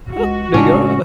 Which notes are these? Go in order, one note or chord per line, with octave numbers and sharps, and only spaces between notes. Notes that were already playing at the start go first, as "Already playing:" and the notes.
C#2 F#4
A2 C#3 G#3 C#4 D4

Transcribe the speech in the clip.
hook... No, you're a